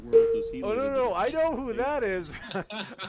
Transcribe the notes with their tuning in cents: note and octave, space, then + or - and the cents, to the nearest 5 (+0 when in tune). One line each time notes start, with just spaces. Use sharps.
A#4 -35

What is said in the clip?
world does he Oh live no in? no! that I know who that is.